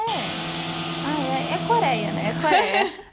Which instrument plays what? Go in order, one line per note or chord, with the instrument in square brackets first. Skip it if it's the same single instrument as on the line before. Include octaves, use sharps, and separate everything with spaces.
[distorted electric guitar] E2 F3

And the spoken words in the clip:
É. Ah, é, é Coreia, né? É Coreia.